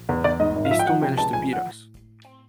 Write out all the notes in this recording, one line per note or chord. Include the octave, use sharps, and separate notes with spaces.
E2
E2 D5
G#2 D#5
G#1
F5
F3 E5
G5
F3 F#5
C3 G5
C#2 A5
F3 G#5
F#5